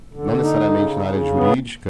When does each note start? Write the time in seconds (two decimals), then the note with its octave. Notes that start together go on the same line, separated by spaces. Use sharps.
0.13 D3
0.43 D#4
0.74 C#3
1.04 C#3
1.35 B3